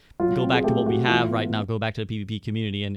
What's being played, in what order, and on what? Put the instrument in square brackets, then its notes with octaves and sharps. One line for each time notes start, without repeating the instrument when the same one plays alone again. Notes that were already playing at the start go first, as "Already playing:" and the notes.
[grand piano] F#3 F4
C4
G#4
A3 G4
A3 F#4
E3 F4
B3